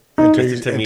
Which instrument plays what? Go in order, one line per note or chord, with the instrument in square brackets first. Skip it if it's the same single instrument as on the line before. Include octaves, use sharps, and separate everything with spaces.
[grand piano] D#4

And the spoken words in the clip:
Until you, until me.